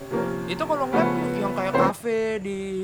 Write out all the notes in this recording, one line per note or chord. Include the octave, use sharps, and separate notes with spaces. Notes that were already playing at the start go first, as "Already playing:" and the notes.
Already playing: C3 C#4
C3 F3 A#3 C#4
C#3 F3 A3 B3 C#4 B4
C#3 F3 A3 C4 C#4 C5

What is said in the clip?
itu kalau ngeliat tuh yang kayak kafe di